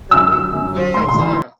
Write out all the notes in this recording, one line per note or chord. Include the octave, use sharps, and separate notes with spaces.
F#2 E6
F#3
F#2
F#3
A2 C6
C6
E3
C6